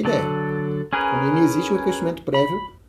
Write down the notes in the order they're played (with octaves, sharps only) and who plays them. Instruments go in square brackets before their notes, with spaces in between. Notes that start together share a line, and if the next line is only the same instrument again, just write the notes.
[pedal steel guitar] D3 F#3 A4
C#4 G#4 A#4 B4
B5